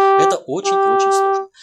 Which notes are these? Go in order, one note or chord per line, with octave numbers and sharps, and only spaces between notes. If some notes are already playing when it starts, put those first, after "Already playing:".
Already playing: G4
G4